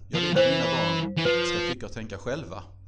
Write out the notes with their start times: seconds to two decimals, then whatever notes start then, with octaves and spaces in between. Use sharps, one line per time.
0.15 F3
0.36 E3 C5
1.17 E3
1.25 F3 B4